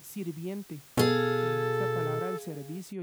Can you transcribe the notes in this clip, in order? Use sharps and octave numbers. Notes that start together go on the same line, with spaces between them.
B2 G#4 A4 F5